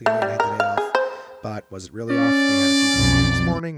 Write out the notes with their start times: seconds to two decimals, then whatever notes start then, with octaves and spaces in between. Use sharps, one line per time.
0.06 A3
0.22 G3
0.40 A#4
0.60 F5
0.77 G#4
0.95 C5
2.10 C#4 D5
2.94 B1 F2